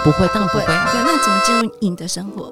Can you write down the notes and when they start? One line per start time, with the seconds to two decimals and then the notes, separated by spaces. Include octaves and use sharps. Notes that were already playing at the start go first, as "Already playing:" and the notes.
Already playing: C5 E5
0.47 C5 E5
0.66 D5 F5
0.85 C5 E5
1.04 C5 E5